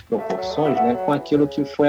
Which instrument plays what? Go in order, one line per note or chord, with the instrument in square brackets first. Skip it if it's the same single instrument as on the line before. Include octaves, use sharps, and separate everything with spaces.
[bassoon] A3 [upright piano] E5
[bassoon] F#3
A3
B3
[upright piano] E5
[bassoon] A3 [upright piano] F#5
[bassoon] F#3
E3
C#3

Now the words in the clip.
proporções, né, com aquilo que foi